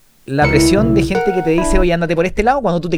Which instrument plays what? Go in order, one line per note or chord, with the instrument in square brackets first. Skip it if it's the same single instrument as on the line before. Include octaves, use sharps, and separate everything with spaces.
[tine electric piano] C#2 A#4 C#7 [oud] E3 E4
[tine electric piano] B1 C#3
[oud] A#4 [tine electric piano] F#5
[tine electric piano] D4 E4